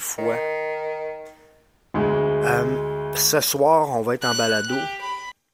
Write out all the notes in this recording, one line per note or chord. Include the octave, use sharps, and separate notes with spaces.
D#3
D2 G#3
F#6
G4
B5